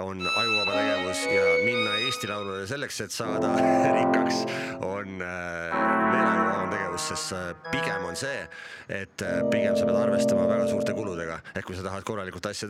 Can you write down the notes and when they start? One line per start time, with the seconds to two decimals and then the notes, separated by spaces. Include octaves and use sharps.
0.22 E6
0.70 C#4 D#5
1.17 B4 C#7
1.74 D#6
3.24 F2 A2 C3
5.71 F#3 A3 C4 E4 F#4
6.45 D#3
7.64 E3 G#6
9.25 A2 C3 A3 A#3 D5 D#5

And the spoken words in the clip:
on ajuvaba tegevus ja minna Eesti Laulule selleks, et saada rikkaks, on äh, veel ajuvabam tegevus, sest pigem on see, et äh, pigem sa pead arvestama väga suurte kuludega, ehk kui sa tahad korralikult asja